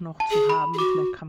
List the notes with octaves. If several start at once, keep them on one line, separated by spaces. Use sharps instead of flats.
A5
G#4
B5
G#4
F#4 D6